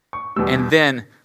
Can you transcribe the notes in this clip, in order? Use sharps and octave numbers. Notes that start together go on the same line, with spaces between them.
C#6
E2 B2 G3 E6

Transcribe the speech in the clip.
And then